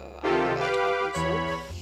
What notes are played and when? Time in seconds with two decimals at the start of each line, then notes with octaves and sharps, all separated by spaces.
0.23 C3 D#3 F4 G4 A4
0.59 G4 B4 F5 D6
1.13 E2 C#5 B5